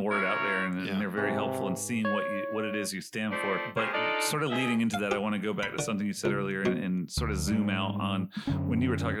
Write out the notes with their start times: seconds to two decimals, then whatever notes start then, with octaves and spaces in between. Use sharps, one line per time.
0.11 F#2 A#3 E4 A#4 C#5
1.17 G#2 C3 B4
2.05 C#5
3.31 F2 A3 C4 D#4 D5
3.76 C#3 G#3 C4 G4 A#4 C#5
3.93 D4 D#4 F4 A4 D5 D#5
4.50 B2 G#4 D#5 E5
4.94 F5
5.11 G4
5.63 B5
5.79 D3
6.25 C#2
6.65 B2
7.17 D2
7.47 G#2 G3
8.47 F#2 D3 C#4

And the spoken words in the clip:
word out there and, Yeah. and they're very helpful in seeing what you what it is you stand for. But sort of leading into that I want to go back to something you said earlier and, and sort of zoom out on when you were talking